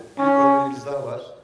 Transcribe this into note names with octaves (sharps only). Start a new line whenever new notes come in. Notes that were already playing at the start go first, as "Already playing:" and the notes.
C#4